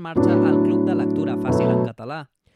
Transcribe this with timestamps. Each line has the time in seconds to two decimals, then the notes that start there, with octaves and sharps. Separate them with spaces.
0.15 A2 F#3 B3 D4
1.48 B2 F#3 A3